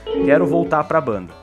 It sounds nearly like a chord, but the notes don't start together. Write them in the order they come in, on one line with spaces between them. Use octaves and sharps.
A4 A#4 C#4 F#4 F3